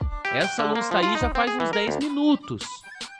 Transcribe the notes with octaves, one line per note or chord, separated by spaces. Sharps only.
G4
G5
D3
A#3
F3
F4
D#4
C4
G#4
E3
A#4
D2